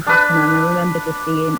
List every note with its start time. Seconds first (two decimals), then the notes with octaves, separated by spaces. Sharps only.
0.07 D4 B4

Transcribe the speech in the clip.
to happen. And I remember just being